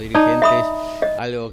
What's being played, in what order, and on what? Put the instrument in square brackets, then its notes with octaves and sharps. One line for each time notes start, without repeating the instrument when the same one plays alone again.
[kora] D#4 [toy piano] D5 A5
[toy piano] E5 B5 D#6
D#5